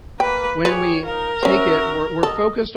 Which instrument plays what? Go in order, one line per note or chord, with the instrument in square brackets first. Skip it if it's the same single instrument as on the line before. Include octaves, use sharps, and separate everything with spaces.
[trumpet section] A#3 [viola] B4 [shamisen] G5
[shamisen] F3 B4 [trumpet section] G4 G#4 [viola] C#5
[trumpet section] D#4 F5 [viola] A#4
[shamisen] C#4 C5 [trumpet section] F#4 E5
[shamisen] A4 [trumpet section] D#5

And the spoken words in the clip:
when we take it, we're, we're focused